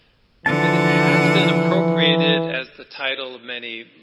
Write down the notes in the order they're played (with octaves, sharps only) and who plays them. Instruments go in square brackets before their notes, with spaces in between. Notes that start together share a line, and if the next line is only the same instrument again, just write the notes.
[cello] D3 F#5 [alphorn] E3 [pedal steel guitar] F3 A5